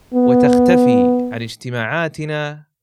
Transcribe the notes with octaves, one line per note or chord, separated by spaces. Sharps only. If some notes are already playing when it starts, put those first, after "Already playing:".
B3